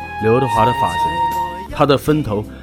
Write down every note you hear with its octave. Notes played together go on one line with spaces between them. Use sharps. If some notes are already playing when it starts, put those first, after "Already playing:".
Already playing: G#5
A#5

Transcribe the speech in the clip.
刘德华的发型，他的分头，